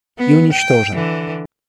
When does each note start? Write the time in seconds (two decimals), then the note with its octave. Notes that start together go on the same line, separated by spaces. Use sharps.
0.18 B3
0.52 G5
0.94 D3 E3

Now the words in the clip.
и уничтожен.